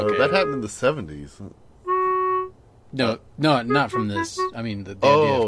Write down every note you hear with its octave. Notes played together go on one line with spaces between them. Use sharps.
G#4
F#4
G#4
F#4
E4
F#4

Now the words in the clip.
Okay. That happened in the seventies. No, Uh, no, not from this. I mean, the, the idea Oh.